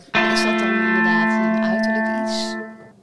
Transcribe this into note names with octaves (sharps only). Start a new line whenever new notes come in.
A3 F4